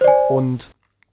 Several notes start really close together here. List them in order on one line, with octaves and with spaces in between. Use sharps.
C5 D5 G#5